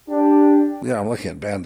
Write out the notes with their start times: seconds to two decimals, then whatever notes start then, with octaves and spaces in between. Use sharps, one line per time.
0.09 D4 G4